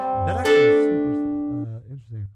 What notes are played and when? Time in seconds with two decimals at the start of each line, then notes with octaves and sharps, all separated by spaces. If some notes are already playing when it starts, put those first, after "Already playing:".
Already playing: G3 C4
0.45 A3 D4 A4